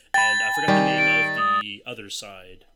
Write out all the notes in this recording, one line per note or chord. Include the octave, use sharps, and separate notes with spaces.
G5 B5 A6
G#5
D#3 G3
D7
D#6